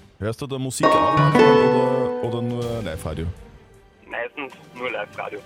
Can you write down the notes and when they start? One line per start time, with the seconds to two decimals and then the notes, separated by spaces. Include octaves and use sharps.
0.83 D#4 C#5 C#6
1.17 D3 B4
1.35 B3 A4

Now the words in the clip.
Hörst du da Musik auch manchmal oder, oder nur Live-Radio? Meistens nur Live-Radio.